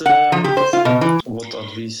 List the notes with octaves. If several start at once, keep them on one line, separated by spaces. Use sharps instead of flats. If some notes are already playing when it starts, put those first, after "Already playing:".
F#5
F3
G4
C5
F4
B2
E3